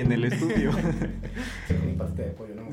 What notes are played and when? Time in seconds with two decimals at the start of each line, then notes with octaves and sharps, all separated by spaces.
0.05 B2 D3 A3 B3
0.55 F1 F3 A3 A#3
1.69 E2 G2 D#3 F#3